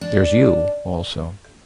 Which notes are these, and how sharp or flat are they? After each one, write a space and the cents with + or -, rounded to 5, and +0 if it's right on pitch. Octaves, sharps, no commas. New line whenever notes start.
D4 -5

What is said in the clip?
there's you also,